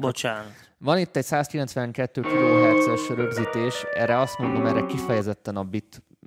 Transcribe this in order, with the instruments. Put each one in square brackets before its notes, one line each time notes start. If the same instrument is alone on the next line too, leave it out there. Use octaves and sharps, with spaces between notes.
[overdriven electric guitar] D#3 [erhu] C5 [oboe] C#6
[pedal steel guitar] A#4
B4 D#5 A#5 D6
D5
B5
F#3 C4 C#4 G4
F#4